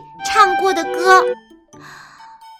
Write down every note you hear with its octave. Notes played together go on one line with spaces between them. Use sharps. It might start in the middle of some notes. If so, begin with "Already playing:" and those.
G5
F#4 B4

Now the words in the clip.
唱过的歌，